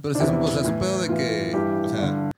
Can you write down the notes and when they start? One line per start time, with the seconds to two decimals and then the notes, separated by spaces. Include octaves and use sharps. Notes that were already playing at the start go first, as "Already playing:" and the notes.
0.15 D4
0.20 E2 C3 E3 E4
0.64 A2 E3
1.09 A2 E3 F4
1.53 G2 E3 G4
1.98 G2 D3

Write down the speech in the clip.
Pero sí es un, o sea, es un pedo de que, o sea,